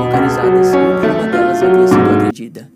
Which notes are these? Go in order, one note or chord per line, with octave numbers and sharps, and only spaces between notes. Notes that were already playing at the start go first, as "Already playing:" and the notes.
Already playing: B2
C#2
F#3
C#4
A3
F4
F#3
G#2